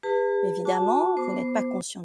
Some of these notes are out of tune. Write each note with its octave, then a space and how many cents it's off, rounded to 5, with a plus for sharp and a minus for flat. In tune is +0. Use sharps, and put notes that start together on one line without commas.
G#4 -45 B4 +0 A5 +40
F#4 -25 A5 -5 D6 -30
B3 +0 C5 -10 D6 +10